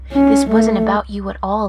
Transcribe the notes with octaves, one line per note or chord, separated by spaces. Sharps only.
C#4
A3